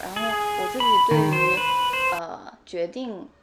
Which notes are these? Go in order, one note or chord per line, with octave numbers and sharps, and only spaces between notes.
G#4
B5
D#3
C5
B4
C5